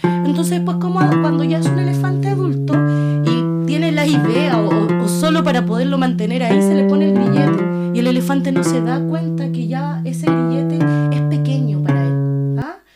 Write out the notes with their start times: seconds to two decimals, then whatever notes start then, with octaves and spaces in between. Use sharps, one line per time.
0.04 F3
1.01 D3
1.12 E3
1.65 C#3
2.73 D3
3.27 E3
4.13 D3
4.24 E3
4.35 F3
4.52 E3
4.71 E3
4.89 F3
6.50 G3
7.16 A#2
7.26 C#3
7.36 D3
7.47 E3
7.58 F3
8.56 F3
8.66 E3
10.27 E3
10.80 D3
11.89 C#3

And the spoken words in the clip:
Entonces, pues como cuando ya es un elefante adulto y tiene la idea o, o- solo para poderlo mantener ahí se le pone el grillete y el elefante no se da cuenta que ya ese grillete es pequeño para él. ¿Ah?